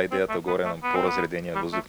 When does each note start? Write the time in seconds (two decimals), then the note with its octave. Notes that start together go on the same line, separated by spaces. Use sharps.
0.11 C4
0.29 A3
0.47 B3
0.65 A3
0.83 B3
0.95 C4
1.07 B3
1.55 G3
1.72 A3